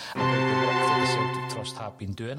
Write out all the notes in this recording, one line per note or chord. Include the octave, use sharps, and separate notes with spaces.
C3 F#4 A5 C6